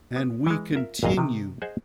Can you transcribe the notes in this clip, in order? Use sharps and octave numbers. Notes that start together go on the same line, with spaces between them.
B3
E3 G#3
F4 A#4 E5
G#1 F2 A#2 D#5 F5 G#5
C3 D#3
G#4 C5 D#5 F#5 G#5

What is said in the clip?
And we continue